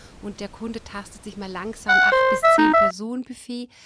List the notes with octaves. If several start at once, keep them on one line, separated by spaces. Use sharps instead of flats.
F#5
C5
E5
D#4
E5